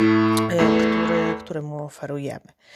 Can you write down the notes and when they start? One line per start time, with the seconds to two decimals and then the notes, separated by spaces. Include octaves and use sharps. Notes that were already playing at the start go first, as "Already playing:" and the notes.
Already playing: A2 A3 E4
0.58 E2 E3 A3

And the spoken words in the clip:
który, który mu oferujemy.